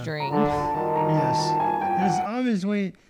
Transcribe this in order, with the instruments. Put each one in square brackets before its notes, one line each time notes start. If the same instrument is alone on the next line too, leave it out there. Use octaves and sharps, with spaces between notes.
[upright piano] A#5
[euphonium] D3 [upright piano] A5
[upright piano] A5
[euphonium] D#3 [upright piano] A5
[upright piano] A#5
A5
A5
G#5
G5
F#5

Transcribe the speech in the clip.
string. Yes. And it's obviously,